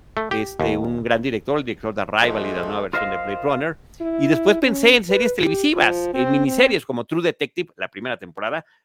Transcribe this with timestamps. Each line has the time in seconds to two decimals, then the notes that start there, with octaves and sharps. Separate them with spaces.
0.17 A3
0.31 G4
0.60 D#2
2.21 F3 G#3 A3 C4 D4
2.93 F4 A#4 C5 D#5 F5
4.01 E4
4.62 C#4
5.09 B4
5.44 G4
5.76 F3
6.14 C4
6.47 C4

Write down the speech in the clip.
este, un gran director, el director de Arrival y la nueva versión de Blade Runner. Y después pensé en series televisivas, en miniseries como True Detective, la primera temporada,